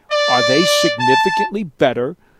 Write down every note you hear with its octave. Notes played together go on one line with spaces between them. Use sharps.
D5
A5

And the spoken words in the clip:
are they significantly better